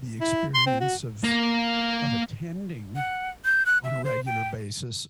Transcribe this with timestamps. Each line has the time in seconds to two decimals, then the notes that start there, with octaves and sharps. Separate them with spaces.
0.21 E4
0.54 C6
0.67 C4
0.81 F#4
1.24 A#3
2.96 F#5
3.45 G6
3.66 F#6
3.84 E5
4.05 C5
4.26 G5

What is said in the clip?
the experience of of attending on a regular basis